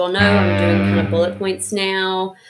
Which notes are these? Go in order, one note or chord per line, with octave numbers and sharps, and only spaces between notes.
G2